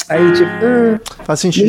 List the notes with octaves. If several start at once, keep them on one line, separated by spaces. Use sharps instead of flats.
G#2 F3 G#3 C4 F4